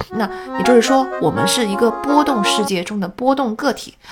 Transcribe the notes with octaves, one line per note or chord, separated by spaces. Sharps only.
F#4
F#4
C4
A#5
F#4 F5 G#5
C4
D#5 F#5
F#4
C5 D#5
C4
C#4 A#4 C#5
C#4
F4
G#4
F4 A#4 C#5
F4 C5
C#4 A#4